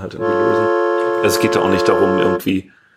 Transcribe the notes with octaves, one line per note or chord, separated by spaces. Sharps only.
F4 A4 C#5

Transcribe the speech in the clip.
halt irgendwie lösen. Okay. Es geht ja auch nicht darum, irgendwie